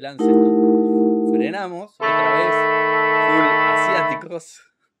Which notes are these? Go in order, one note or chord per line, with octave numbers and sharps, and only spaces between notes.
A3 D#4 E4 G4 A#4 F#5
D#3 A3 A4 E5 B5